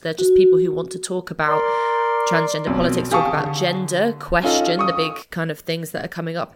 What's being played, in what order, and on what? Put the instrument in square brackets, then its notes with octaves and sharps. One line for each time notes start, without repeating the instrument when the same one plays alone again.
[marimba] F#4
[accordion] A#4 D5 C6
[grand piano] B1 F2
G4 G#4 F5 A5 C#6 D#6
D3
C#4 D#4 F4 A4 D#5
C#6 D#6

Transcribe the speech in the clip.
They're just people who want to talk about transgender politics, talk about gender, question the big kind of things that are coming up